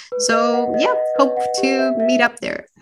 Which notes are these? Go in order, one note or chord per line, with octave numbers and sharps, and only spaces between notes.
B4
D#5
F#5
D#5
D#5
B4
F#5
G4
E5
E5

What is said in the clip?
So, yeah, hope to meet up there.